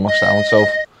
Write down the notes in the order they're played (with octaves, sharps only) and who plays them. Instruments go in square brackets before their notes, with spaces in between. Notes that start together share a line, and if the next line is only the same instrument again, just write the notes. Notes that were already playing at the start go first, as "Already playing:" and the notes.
[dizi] D#5